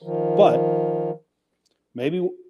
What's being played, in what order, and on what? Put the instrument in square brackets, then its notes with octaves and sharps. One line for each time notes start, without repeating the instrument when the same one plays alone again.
[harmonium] D#3 F3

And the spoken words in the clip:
But maybe